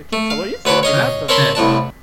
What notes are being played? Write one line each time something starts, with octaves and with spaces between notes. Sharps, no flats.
A3
F5
D2 B4 C#5 A5 D6
C#5 D#5 F5
C4 A#4 C#5 A5 B5 C6
C2 A2 D4 A5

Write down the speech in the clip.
Quem que falou isso? A Renata? Ah, é.